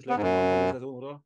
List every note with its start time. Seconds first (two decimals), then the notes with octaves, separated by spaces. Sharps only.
0.09 B3
0.16 G#2
0.22 F#2